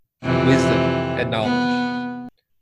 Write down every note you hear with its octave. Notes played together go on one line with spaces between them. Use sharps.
F2 C3 E3
B3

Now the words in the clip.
wisdom and knowledge.